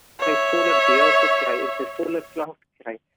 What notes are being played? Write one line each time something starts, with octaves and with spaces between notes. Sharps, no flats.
C#5 E5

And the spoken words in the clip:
sy volle beeld te kry en sy volle klank te kry